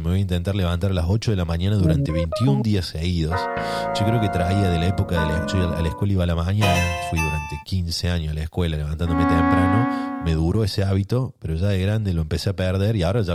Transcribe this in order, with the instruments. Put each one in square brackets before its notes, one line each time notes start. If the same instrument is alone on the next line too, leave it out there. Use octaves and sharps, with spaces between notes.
[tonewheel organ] D#3
C#3
C5
D#5
G#3
[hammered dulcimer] F#3 B3 A#4 [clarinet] F5
[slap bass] A1
[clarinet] G#3 [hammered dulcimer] D4 B4
[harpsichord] C#3 F4 B4 D#5
F4 C5 A5 B5
A5 D6
[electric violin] B3 C#4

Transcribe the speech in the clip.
Me voy a intentar levantar a las 8 de la mañana durante 21 días seguidos. Yo creo que traía de la época de la, yo a la escuela iba a la mañana, fui durante 15 años a la escuela levantándome temprano, me duró ese hábito, pero ya de grande lo empecé a perder y ahora ya